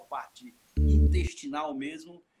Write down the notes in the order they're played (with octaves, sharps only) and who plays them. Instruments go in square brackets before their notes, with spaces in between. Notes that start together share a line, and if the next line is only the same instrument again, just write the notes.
[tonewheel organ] D2